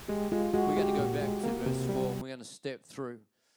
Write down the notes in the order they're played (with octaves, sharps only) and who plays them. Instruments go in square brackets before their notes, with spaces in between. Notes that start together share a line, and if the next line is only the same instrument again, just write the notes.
[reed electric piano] G#3 [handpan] G4
[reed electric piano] G#3 [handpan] F4
[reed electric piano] G#3 [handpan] F#4
[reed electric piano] G#3 [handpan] G4
[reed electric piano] A#2
G#3
A#3
C3
G3